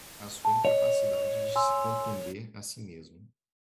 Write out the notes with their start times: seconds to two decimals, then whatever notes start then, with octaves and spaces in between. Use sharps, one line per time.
0.45 A5
0.65 C#5 D#5
1.55 G#5 C6 E6